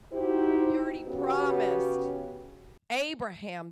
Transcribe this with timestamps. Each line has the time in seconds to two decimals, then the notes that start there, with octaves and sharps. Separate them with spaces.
0.13 D#4 E4 F#4 G4 C5
1.06 C#3 B3 F#4 G4 B4